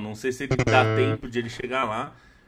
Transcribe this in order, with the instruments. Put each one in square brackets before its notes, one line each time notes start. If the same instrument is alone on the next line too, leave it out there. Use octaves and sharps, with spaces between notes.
[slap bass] C3
B2
A2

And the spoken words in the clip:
Não sei se ele dá tempo de ele chegar lá.